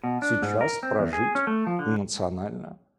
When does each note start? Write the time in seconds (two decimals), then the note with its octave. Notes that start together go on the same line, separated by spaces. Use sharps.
0.04 B2
0.22 D4
0.42 G#2
0.61 A#4
0.83 C4
0.99 E2
1.13 G#4
1.35 C#4
1.47 A3
1.67 F3
1.79 D3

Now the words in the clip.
сейчас прожить эмоционально